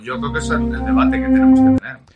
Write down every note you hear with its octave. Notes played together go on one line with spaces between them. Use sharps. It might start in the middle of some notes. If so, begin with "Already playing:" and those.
C2 C3 A#3
C4
G1 F2 C3